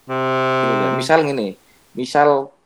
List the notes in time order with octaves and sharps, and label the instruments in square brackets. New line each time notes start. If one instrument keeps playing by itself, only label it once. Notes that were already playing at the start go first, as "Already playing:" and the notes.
[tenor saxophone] C3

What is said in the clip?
Gitu loh. Misal gini misal